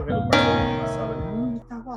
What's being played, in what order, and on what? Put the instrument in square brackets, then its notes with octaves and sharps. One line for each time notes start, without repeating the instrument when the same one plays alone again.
[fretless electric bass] C2 A2 [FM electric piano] F#2 B3 F5
[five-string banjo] D#3 C#4
[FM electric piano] E5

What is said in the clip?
vendo o pai da outra na sala? Ele, não, ele tava